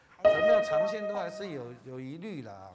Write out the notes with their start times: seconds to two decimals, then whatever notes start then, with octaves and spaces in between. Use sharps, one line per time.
0.25 D#5